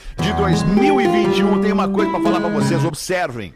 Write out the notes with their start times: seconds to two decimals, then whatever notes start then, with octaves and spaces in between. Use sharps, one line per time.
0.19 E2
0.53 G#3
0.77 G4
1.05 F4
1.24 G3
1.99 E4
2.25 G#3
2.61 C#3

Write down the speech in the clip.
de 2021. Tem uma coisa pra falar pra vocês, observem.